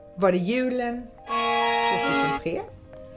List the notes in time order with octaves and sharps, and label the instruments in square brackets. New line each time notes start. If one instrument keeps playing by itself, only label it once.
[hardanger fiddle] A#3 E5 [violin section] G#5 [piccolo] C#6
[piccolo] A#5
[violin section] C#4 G#4 [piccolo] F6